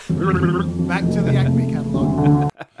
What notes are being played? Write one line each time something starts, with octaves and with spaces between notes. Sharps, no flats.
F2
F2
C4
F3
F1
C3
A3
F1
D2
D3